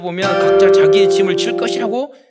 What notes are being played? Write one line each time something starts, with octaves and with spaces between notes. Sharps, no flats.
F3 G3 F4 G4